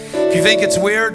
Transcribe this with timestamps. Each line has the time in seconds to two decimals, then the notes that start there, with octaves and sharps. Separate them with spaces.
0.13 D4 E4 F#4 C#5 D5 E5